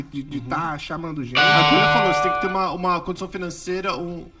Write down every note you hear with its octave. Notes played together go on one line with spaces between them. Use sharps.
D5 F#5